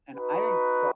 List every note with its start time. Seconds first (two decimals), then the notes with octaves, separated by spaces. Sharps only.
0.17 D#4 F#4 B4